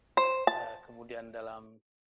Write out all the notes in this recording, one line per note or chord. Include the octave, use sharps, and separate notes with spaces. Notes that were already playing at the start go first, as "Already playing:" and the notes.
C5
A5